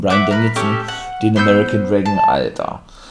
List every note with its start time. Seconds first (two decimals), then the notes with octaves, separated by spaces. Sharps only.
0.10 E5 F#5 D6
0.31 A#4 B4
0.56 C#4 G4 A4
0.88 F#5
1.36 B3 C5 E6 G6
2.05 A5